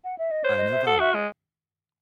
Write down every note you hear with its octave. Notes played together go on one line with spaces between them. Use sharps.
F#5
E5
D#5
C5 C#5
D#5
E5
A4 F#5
F#4 E5
G#3